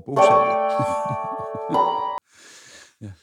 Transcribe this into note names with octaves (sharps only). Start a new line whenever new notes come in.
A3 C#5 D5 G5
A#5 B5